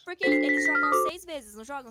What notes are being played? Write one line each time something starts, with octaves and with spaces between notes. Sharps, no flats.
D4 F#4 A4 C5 B6
C7
B6
A#6
B6
F6
D#6
F#4 A4 C5 D6